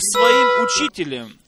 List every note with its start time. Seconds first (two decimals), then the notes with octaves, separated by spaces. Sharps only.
0.15 B4 E6
0.25 F6
0.33 E6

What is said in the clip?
своим учителем